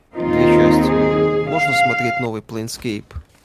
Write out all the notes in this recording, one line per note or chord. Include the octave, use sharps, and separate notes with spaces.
D#2 D#3 C4 D#4 F4
G#4
F5